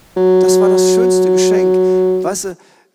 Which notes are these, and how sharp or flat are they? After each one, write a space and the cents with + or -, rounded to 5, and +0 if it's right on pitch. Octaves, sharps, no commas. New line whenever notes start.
F#3 +0